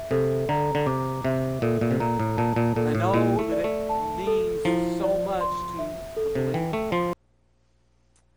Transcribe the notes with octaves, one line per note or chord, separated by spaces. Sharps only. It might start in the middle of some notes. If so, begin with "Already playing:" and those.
Already playing: E5
C3 A4
D3 A#5
D3
C3 D6
C3 E5
A#2 A4
A#2
C3
A#2 A#5
A2
A#2 A5
A#2
A#2 A4
A2
A#2 E4
A3
D5
A3
A5
A4
F3 E4
D5
C6
E5
A4
C3
E3 G5
A3
F3 C6